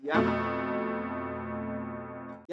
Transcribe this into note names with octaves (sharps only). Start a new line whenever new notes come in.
F2 B2 A3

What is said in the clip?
llama. Y